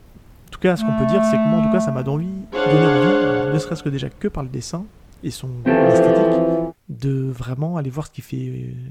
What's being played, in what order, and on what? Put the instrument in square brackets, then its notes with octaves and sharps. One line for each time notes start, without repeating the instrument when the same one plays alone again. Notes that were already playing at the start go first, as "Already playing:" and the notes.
[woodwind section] A3
[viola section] D4 G#4 C5 C#5 F5 F#5
[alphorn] E3 [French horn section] F3 [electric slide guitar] C4 G4 A4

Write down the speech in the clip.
En tout cas, ce qu'on peut dire, c'est que moi, en tout cas, ça m'a donné envie, ne serait-ce que déjà que par le dessin et son esthétique, de vraiment aller voir ce qu'il fait,